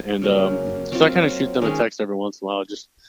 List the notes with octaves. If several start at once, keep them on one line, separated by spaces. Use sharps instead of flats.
C#3 F#3 A#3
F#3 C4 F4
D#3 G#3 C#4 G#4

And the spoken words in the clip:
And um, mm-hmm. so I kind of shoot them a text every once in a while, just